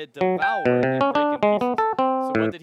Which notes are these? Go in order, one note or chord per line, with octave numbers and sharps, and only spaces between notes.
F#3
G5
B2
C3
C#4
D4
G#3
B3
A4
C4
A2